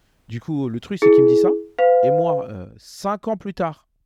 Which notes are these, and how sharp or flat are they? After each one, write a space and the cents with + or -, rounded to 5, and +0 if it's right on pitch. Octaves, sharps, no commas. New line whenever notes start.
E4 +0 G#4 +20
B4 +45 F5 +0